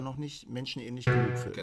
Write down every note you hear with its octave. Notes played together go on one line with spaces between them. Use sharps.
B2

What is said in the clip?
noch nicht menschenähnlich genug für Genau.